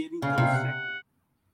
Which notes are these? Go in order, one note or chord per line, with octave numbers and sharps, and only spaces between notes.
C#3 F5
C3 F5
F#5